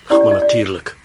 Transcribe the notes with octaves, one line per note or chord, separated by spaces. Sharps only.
C#4 E4 G4 C5 D5
D5
D#5
D5